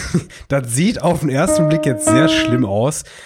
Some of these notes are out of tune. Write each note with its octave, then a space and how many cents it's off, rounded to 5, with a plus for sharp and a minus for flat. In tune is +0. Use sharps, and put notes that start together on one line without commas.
D#4 -25
D#4 +35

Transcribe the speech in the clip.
das sieht auf den ersten Blick jetzt sehr schlimm aus.